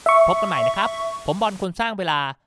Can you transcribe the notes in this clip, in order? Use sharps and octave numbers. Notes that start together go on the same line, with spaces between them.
E5 C#6